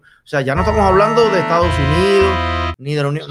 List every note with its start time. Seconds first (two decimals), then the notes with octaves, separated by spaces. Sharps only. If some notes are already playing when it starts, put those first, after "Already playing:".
0.56 G#1 D#2 A4 E5 A#5
0.93 D#3
1.23 E3 A3 B3 D4
1.61 A1 E2 E4 F4 C5 D#5 B5
2.21 E2 B3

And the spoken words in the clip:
O sea, ya no estamos hablando de Estados Unidos, ni de la Unión.